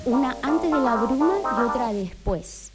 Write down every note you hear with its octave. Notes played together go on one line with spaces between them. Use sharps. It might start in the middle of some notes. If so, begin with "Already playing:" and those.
Already playing: D#5
G3 A#3
A2 D5 F5
F4 A4
G3 A#3
C4
A2 D4
C4 D#4
G3 A#3
D4